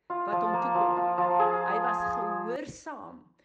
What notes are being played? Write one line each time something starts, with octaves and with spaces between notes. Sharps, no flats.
F4
F3
A#3
F3
F4
F3
G#4